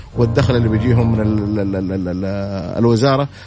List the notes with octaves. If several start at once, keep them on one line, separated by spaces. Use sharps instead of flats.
A#1 F2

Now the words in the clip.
والدخل اللي بيجيهم من الوزارة